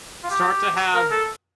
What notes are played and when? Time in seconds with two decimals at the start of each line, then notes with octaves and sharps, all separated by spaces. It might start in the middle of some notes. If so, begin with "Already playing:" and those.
0.23 F4
0.31 G4
0.95 A#4
1.11 A4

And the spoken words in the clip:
Start to have